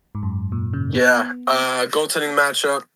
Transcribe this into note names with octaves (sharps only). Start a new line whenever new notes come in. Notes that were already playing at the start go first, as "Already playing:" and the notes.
G#2
F#2
A#2
C#3
B3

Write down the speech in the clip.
Yeah, uh, goaltending matchup.